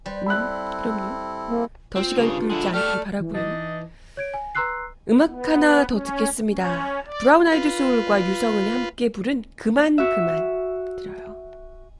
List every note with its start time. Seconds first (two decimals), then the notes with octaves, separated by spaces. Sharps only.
0.06 G3 B4 C5
0.26 C4 E4 A4 B5 E6 F#6
1.48 A#3
1.96 C4 F4
2.17 G2 C#3
2.50 D3 G#3 E4
2.74 A3 G4 A4 D5 F6
3.20 E3
3.33 D4 D#4 D#5
4.17 C#5 G#6 D7
4.34 G#5
4.55 B4 A#5 C6 E6 F#6 C7
5.28 B3
5.89 C#4
6.48 C#4
7.07 D5
7.52 F4 B4
9.98 F#4 E5